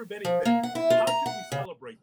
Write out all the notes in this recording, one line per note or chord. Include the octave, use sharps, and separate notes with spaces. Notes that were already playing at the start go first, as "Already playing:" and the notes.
F3
A#3
F#5
E4
F4
A#5
F#5
C#3